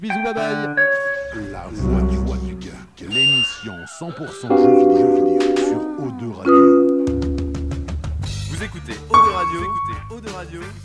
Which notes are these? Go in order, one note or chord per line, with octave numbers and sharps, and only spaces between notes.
G5
D3
C#5
C2 F#3
F7
C4 D4 F#4 G4 B4 F5
C#4 F4 B4 D#6
C#6